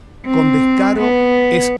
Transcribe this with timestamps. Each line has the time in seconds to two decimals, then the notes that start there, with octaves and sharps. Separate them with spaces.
0.27 C4
0.98 B3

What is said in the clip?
con descaro es